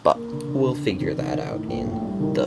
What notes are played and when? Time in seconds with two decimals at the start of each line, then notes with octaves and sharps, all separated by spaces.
0.15 A#3
0.32 D3
0.48 D3
0.66 D3
0.83 C4
1.00 D#3
1.17 D#3
1.34 D#3
1.51 A2
1.68 A#1
1.85 A2
2.02 G3
2.20 D#3